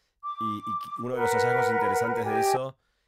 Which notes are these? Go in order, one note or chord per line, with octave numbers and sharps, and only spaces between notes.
D6
A#4 B4 F#5
G4 D#5 G5 G#5